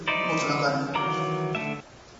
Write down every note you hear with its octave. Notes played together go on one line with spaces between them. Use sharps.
D#4 E4 C5 D5
D#3 E3 F#3 A#5 D6
D3 A3 E5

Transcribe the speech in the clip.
مطلقا.